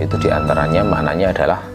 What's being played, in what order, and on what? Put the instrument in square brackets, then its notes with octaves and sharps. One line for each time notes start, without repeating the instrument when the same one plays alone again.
[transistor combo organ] D#2 E6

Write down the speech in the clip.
itu di antaranya maknanya adalah